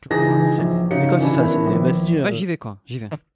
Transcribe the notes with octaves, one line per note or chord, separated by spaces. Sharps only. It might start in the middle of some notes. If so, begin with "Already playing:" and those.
C#2 E3 D#4 G#4 A#6
A#1
C#3 D#4 F#4 C#5 C#7
E3 C#4 D4 E4
D#3 B3 E4
A#1